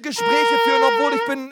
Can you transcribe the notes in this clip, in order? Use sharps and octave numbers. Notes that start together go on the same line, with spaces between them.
A#4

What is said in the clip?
Gespräche führen, obwohl ich bin,